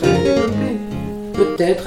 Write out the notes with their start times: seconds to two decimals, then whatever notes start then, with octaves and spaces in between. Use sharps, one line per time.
0.04 F2 C#3 F3 F4
0.15 A#4
0.25 C#4
0.37 A#3
0.47 G#2 D#3 G#3
0.91 F2 C#3 F3
1.34 D#3 A#3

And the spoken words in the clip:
Qui va se développer. Peut-être.